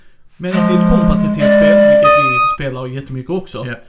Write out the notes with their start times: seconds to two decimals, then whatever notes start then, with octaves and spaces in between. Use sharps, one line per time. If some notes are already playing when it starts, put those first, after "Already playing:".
0.52 F3 G#3
1.40 G#3 D5
2.04 D#6